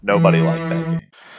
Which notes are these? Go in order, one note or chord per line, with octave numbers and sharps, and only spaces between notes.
E3